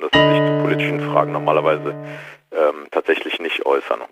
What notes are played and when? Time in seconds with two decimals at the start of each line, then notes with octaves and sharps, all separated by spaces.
0.13 D3 D#5 B5 A#6 F7 F#7